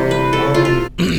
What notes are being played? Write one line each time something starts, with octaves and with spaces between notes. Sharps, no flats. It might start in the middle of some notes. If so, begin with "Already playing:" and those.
Already playing: C3 E3 G3
B4
A4
F4
F4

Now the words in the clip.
Um,